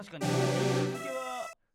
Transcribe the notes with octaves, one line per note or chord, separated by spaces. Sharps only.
C3 E3 F#3 D4 G4
E5